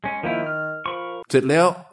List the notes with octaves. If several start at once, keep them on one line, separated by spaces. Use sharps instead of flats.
G#3 C#4
D#3 F3 A#3 E4
F6
F3 A#4 B5 C#6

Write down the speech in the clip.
เสร็จแล้ว